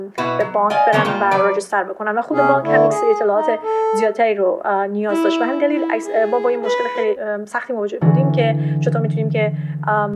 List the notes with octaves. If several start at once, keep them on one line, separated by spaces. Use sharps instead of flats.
B2 E4 F#4 B4
F#3
D5 D#5 F5 G#5
D#3 F#3 A#3 B3 C#4 C#5
A#2 G3 A#3 F4
F#3 B4 D5
C3 C#4 G#4
D3 A3 E4
G#4
D#4
A4
E4
E4
G#4
B4
D3 E3 D4 F#4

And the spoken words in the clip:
به بانک برن و راجستر بکنن. و خود بانک هم یک سری اطلاعات زیادتری رو نیاز داشت. و همین دلیل ما با این مشکل خیلی سختی مواجه بودیم که چطور می‌تونیم که